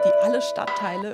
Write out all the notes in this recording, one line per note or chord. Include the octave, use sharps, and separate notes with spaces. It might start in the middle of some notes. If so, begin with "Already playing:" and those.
Already playing: E4 B4 D5
B5